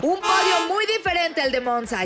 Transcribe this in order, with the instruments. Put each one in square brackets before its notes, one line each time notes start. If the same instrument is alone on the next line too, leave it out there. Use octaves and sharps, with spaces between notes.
[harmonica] F4 G#4 A4